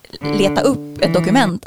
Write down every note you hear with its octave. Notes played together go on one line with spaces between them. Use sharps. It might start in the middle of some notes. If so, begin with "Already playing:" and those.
D3
E3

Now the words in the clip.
leta upp ett dokument.